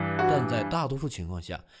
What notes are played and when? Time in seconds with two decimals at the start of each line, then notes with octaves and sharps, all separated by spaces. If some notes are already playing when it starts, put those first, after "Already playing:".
Already playing: G2 E3
0.19 F#4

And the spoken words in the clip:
但在大多数情况下，